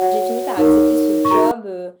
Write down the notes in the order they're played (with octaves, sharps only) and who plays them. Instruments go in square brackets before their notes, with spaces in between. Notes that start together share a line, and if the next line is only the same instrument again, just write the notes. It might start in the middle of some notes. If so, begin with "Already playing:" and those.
Already playing: [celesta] F#4 C#5 F#5
D#4 A#4 C#5
C#6
D#4 F#4 A#4 A#5